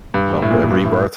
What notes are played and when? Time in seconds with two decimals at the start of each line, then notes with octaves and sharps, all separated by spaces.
0.14 G2
0.42 A2
0.50 A#2
0.58 A2
0.70 G2
0.85 A2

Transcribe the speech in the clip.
well, a rebirth.